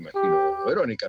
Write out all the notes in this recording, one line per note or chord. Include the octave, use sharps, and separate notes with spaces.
G4